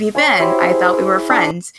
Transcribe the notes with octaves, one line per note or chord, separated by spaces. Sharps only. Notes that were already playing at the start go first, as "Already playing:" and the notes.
C#5 G#5
E4 F#4 G4 C5
G#4
D4